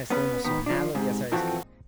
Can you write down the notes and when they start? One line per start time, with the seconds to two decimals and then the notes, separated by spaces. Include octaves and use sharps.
0.10 B3 C#4 B4
0.45 D#3 B3
0.66 F3 D4
0.95 G#2 C3
1.32 F2 E3 F3 C4 F#4 A4